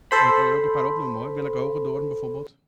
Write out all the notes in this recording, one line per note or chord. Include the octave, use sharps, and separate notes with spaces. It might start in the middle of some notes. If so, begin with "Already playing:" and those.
A4 C5 B5